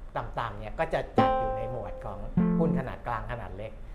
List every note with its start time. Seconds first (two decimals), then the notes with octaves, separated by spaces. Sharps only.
1.18 C4
2.37 F3 A3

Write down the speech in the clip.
ต่ำๆเนี่ยก็จะจัดอยู่ในหมวดของหุ้นขนาดกลางขนาดเล็ก